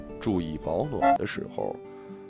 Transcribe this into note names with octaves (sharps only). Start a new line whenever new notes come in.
C#4 E5 F5 A5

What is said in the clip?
注意保暖”的时候，